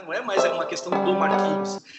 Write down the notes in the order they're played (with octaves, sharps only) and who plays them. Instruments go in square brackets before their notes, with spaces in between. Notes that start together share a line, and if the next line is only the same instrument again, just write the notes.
[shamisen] C5 E5
[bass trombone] G3 [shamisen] C#4 F#5
[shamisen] C#5 D#5 F#5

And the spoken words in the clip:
não é mais uma questão do Marquinhos.